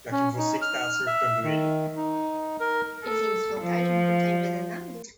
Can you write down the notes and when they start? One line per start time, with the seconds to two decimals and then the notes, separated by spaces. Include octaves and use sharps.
0.12 C#4
0.38 D#4
0.62 F6
1.07 E5
1.44 D#3
1.97 D#4
2.60 A#4
3.04 A4
3.61 F3